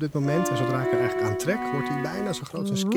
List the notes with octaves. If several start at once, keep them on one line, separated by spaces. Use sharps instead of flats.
D4 F4
E4 F#4
B3 F#4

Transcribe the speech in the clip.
dit moment. En zodra ik er eigenlijk aan trek, wordt hij bijna zo groot als een mhm.